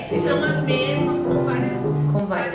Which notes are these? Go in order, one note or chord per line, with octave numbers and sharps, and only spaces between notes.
G2 F3 G#3
D#2 D3 G3
D3 G#3 D4 G4 C5
G2 F3 C4
C3 F3 C4 F4 B4
B2 G3 B3
D2 D3 G#3